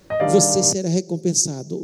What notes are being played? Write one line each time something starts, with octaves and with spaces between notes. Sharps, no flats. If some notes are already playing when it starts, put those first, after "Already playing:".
D#5
D#3 G3 D4 D5 F5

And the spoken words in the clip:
você será recompensado.